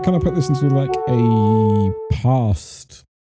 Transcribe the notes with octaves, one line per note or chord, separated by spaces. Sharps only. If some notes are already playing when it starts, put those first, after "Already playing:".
Already playing: F#4
A4